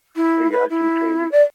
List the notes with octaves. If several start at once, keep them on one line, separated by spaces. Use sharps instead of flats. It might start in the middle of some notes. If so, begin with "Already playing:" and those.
E4
B4
E4
D5